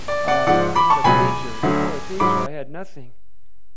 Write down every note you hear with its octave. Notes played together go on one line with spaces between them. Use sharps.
D5
D5 F#5
G#2 F3 D5 F#5
B5 D6
A5 C#6
C#2 B2 F#3 G#5 B5
D2 D3 F#3
G#2 F#3 B5 D6